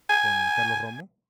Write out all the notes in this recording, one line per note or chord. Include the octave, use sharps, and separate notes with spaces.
G#5